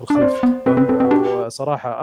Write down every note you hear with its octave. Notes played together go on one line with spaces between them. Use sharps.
D4 D5
C4 C5
B3
C4 B4
C4 B4
C4 A4
C4
F#4
D4 G4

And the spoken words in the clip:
الخلف. وصراحة